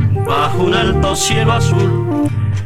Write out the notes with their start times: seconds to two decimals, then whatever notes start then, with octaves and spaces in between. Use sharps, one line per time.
0.15 G4
0.26 A#4
0.38 G4
0.54 F4
0.93 G4
1.19 G4
1.46 A#4
1.72 F4
2.07 F4
2.11 D4